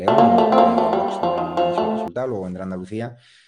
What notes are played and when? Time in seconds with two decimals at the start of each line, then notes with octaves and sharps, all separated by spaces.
0.08 A3
0.18 A#3
0.38 A3
0.52 C4
0.58 A#3
0.78 A3
0.93 G3
1.08 G3
1.23 F3
1.38 D#3
1.57 F3
1.78 A3